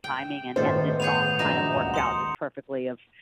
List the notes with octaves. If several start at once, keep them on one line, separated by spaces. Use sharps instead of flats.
G5
G1 A2 D#3 A4 C5 D#5
B3 G#4 C#5 G6 F7
A#1 F#3 D#4 D#5 A#5 E7
D#1 C#2 F#5
C6 D#6 A#6 C#7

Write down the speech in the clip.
timing, and and this song kind of worked out just perfectly of